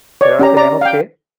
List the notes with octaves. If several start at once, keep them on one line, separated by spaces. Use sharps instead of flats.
C#5 D5
C#4 G4 A#5
D5 A#5
F5 G5